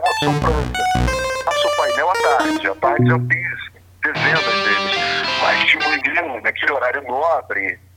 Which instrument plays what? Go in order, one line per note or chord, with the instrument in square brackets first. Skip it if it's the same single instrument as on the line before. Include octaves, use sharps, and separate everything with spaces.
[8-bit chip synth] A5
D3
B1
F#5
B1
C5
D5
A#4
D#4
[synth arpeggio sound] F4
B2
[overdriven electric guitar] D#2 A#2
G4 D5
G4 F5
E4 C5
G4